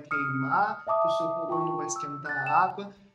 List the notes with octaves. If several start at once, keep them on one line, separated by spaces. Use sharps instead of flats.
D#6 F6 C#7
D#5 E5 A5 D6 D#6
F4 G5 A5 C#6
E6
F#6 A6
G5 E7